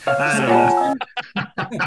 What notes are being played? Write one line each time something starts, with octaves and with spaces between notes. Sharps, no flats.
C#5 F5 F6
A3
F4 C#5 F#5 G#5 A5
D#5 E6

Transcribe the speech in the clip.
I don't